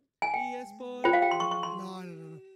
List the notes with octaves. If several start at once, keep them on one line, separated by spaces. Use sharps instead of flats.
G#5
G5
F4 C5 G5
F5
G5
C6
C#6
C#6
C6